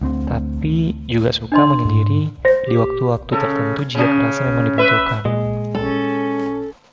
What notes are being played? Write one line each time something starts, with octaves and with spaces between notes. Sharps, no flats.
D2 B3 C4
D4 D#5 C6
G#2
C5 A#6
G4
C#3 A4
C#3 C#4
B4 E5
A#2 G#3
C#4 A4